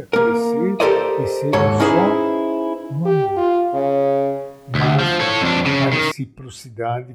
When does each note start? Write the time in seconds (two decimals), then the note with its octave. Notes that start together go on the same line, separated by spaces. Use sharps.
0.13 A#3 A#4
0.80 G4 A4 A#4 C5 D5 D#5
1.53 D#2 G#2 A4 C#5
1.80 C#4 D#4 E4 G#4 B4 C5
3.05 G4
3.37 F4
3.74 C#3
4.75 D2
5.00 F3
5.20 A4 C#5
5.41 F2 D4
5.66 C#3
5.93 D#3